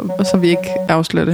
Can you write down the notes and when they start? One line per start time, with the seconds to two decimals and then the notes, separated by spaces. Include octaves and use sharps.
0.08 F#3
0.23 F#3
0.52 F#3
0.67 F#3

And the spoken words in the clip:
og så vi ikke afslører det.